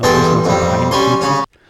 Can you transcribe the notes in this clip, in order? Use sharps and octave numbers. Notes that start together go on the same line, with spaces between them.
E2 G2 G#4 A4 G5 C6
F2 G3
G3 C#4 G#5 C6
C#3 C#4